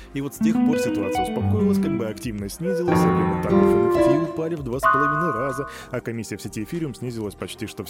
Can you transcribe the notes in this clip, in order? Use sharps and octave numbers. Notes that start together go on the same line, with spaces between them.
A3
B3
B4
D#4
B4
F#5
A3
G2
G3
E4
B4
F2 D#3 F#4 G5
G3 F4
E4 D5 E5
E5 C6 C#6 D#6 F#6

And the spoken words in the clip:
И вот с тех пор ситуация успокоилась, как бы активность снизилась, объемы торгов NFT упали, упали в два с половиной раза, а комиссия в сети эфириум снизилась почти что в